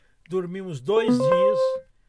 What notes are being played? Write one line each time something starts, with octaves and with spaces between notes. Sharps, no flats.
A4
B3
C5
C5